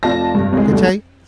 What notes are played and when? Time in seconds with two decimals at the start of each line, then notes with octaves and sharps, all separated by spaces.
0.03 F1 F4 D5 A5 A#6
0.35 G2
0.53 C2 G#3
0.72 D#2 G3 A3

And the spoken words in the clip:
¿Cachai?